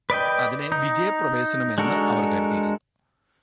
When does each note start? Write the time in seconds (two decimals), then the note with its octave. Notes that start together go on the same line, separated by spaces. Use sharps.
0.10 B4 D5 D#5 G5
0.72 D#4
1.78 G#3 D4 F#4 A4 A#4